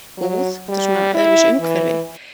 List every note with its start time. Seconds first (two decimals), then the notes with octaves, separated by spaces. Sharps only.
0.17 F#3
0.69 G3
1.14 E4
1.60 E3